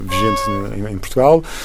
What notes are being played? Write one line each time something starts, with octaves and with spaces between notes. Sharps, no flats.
C#5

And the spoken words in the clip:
vigente em, em, Portugal.